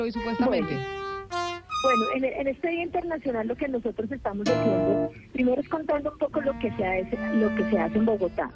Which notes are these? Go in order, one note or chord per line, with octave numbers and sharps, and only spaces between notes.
A#4
G4
F4
D#6
A#2 E3 A#3 D4 F4 E5
A#3
A3 D5